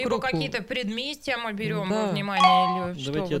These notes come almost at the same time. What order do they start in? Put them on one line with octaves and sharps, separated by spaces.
G#5 C#6 F#5 C6